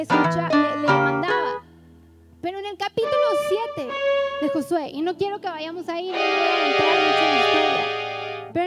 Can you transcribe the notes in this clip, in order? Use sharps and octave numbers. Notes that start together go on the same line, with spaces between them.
F3 B3 D4 D#4 G4 A#4
E3
D4 D#5
C#3 A#3 G4
G#4 B4
D5
C#5
G4 G#4 D5 D#5 F5 F#5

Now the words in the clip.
escucha, le, mandaba. Pero en el capítulo 7 de Josué, y no quiero que vayamos ahí, no me voy a adentrar mucho en la historia, pero